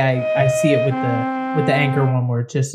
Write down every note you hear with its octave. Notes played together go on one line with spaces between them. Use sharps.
D#5
C4